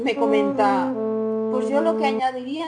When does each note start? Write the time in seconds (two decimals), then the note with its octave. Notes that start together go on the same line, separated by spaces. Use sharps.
0.16 C#4
0.54 C4
0.93 A3
1.72 A3